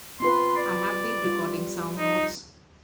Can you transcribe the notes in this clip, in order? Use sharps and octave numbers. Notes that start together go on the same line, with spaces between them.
C4 F4 B4 C6
D5
G3 F4
D#4